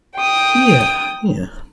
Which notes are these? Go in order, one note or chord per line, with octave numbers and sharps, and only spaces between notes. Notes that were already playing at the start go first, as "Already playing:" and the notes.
G5 D#6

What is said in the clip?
Yeah, yeah.